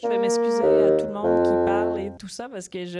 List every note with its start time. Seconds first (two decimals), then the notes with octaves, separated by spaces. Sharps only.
0.04 A#3
0.63 D#2
1.23 F2